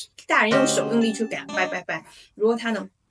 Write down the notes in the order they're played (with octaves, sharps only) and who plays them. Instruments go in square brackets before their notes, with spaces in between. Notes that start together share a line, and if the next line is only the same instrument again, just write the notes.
[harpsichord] D2 C5 D#5 [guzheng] C#4 F#4 G4
[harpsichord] A5
D4 D#4